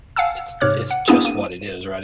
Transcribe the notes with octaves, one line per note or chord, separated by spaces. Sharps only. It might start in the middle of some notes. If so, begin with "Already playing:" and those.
F5 F#5 G#5 A5 E6
G#2 C3 C#5 D6 F6 F#6
F#5
A#3 B3 D4 E4 F#4 G#4
A#3 D#7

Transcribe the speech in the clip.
it's it's just what it is, right?